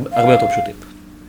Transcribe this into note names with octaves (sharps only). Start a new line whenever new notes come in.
F5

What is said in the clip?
הרבה יותר פשוטים.